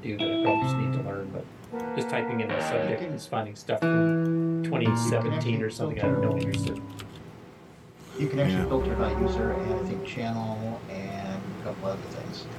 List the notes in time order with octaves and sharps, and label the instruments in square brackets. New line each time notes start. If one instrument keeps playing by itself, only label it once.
[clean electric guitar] E4
A5
C3
[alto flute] A#3 [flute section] B4 F#5 A5
[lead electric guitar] D#2 [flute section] A#4 C#5
[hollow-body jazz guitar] E3
A#2
[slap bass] G#2 C3 E3 [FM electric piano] C#4 D4 B4
[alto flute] G4
[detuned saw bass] C2
[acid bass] C2 [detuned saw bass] F#3